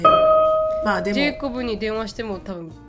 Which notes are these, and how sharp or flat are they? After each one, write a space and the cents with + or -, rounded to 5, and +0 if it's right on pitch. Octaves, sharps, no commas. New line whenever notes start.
D#5 +20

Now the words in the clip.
ね。まあでも。ジェイコブに電話しても多分